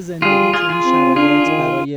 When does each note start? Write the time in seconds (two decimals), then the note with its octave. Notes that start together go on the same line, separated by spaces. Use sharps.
0.22 G3 F4 G#4
0.53 F4 G#4
0.69 F4 G#4
0.84 C4
1.15 D4 F4 G#4
1.46 D#3